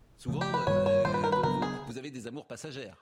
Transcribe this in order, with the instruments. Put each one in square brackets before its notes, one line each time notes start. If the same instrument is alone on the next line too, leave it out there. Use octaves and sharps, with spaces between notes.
[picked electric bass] C#3 F3 A3
[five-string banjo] G4
B4
[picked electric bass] G2 D#3 G3 [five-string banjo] C#5
[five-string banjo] C#5
[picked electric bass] G2 D#3 G3 [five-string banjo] C5
[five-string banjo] B4
A#4
B4
[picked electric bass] C#3 F#3 B3 D4 [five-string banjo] A#4
[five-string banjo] G#4